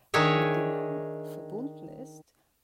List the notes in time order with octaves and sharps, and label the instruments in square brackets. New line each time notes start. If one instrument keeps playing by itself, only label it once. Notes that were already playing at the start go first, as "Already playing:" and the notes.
[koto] D#3 D4 G#4 C#5 E5